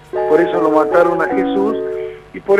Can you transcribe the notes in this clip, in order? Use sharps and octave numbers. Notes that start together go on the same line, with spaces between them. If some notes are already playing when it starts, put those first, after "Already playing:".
F#4 A4 D#5 G#5
D#4 A4 D#5 F#5
F#4 C#5 G#5
C#4 E4 B4 F#5
F#4 A4 D#5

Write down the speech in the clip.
Por eso lo mataron a Jesús y por